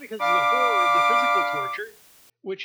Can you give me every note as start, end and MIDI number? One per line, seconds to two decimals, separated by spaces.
0.20 1.73 62
0.20 1.73 77
0.20 1.73 83
0.20 1.73 86